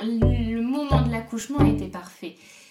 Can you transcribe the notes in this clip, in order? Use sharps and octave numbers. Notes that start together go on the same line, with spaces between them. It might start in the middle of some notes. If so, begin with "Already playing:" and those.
G1 F#2 D3
D2 D3 A3
G1 F#2 C#3 G3 D4